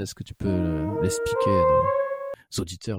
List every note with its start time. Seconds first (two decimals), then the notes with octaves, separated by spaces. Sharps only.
0.45 D#4
0.90 A#4
1.36 C5
1.81 C#5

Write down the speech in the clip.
Est-ce que tu peux l'expliquer à nos auditeurs